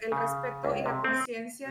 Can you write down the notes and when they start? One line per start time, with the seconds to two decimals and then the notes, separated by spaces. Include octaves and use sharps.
0.12 C#3
0.65 C#2
0.86 C3
1.04 C4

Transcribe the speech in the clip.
el respeto y la conciencia